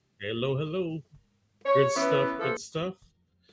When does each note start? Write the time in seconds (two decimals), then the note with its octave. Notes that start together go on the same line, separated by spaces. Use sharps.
1.65 C#5
1.95 E3 B3 C#4 E4
2.39 E3 F3 A4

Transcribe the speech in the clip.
Hello, hello. Good stuff. Good stuff.